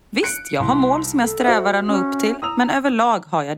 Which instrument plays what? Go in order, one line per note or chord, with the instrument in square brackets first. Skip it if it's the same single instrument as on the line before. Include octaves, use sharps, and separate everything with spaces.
[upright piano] F#6 C#7 D7
[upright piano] C2 [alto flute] C6
[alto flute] A4
[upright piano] F#4 C5 E5
[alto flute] C#4
[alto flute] A#5 [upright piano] D#6 E6 F7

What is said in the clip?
Visst, jag har mål som jag strävar att nå upp till, men överlag har jag